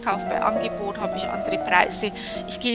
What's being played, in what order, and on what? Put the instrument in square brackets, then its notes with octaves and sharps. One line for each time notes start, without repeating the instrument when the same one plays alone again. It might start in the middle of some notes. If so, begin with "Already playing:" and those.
Already playing: [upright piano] A#3
F#3 F5 G5
E5 F#5
A#3
D5 E5
F3 C#5 D#5
A#3
F#3 D5 E5
E5 F#5
A#3 D#5 F5
D5 E5
D#3 D5 E5
E5 F#5
G#3
F5 G5
F#3
A#3
E5
F#3 D#5 F5